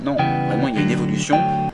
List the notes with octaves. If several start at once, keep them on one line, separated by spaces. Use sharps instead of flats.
C#3 E3 G3 B3 G5
D2 D3 F#3
D2 D3 F#3 G5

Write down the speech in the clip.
Non, vraiment, il y a une évolution.